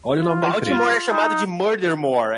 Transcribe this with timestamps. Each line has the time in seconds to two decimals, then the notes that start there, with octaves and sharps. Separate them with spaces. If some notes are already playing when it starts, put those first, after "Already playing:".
0.21 F4
0.66 F4
1.11 D#4